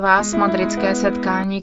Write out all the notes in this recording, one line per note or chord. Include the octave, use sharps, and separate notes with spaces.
G#3
E4
E4
G#3
B3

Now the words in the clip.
vás madridské setkání